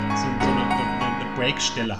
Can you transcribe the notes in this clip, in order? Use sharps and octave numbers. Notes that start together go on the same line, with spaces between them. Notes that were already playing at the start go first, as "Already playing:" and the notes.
Already playing: G#1 G#2 G#3 C#4 F#5 A#5
G#5 C#6
G#1 G#2 G#3 C#4 F#5 A#5
F#5 A#5
G#5 C#6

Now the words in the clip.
so, ein, so eine, eine, eine Breakstelle